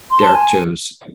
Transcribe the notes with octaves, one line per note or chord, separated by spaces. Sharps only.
C6
A5
G#5